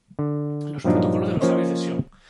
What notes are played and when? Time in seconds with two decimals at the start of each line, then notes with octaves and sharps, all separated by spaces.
0.19 D3
0.84 G2 A#2 F3 F#3 D4 D#4
1.40 F3 A#3 C#4 C5 C#5 D#5